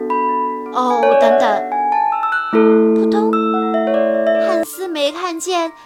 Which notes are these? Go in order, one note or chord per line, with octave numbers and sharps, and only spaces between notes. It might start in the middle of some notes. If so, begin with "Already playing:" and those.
Already playing: B3 D4 F#4 A4
B5
G#5
C#5
D5
E5
F#5
G#5
A5
E6
E6
F#6
A3 E4 A4
E6
F#5
E5
C#5
D5
E5
E5
D5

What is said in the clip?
哦，等等！扑通！汉斯没看见